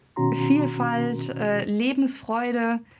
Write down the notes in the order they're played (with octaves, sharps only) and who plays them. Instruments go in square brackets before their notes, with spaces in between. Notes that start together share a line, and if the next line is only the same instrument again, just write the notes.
[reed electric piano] B2 D#3 C#4 F#4 A#5 C6